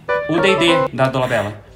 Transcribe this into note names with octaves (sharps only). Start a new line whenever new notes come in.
B4 D5
A#4 C#5
A4
E4
C4 B4